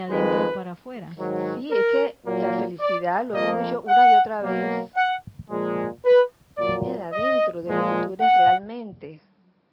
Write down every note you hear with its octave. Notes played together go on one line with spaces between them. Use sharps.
F2 D#3 G#3 B4
G#2 D#3 F#3
A#4
A#2 F#3 A#3
D5
F2 F3 A#3 D#5
F#5
B2 F#3 A#3
F#5
A#2 F3 G#3
B4
A#2 F#3 A#3 D5
D#5
A#2 F3 G#3
F#5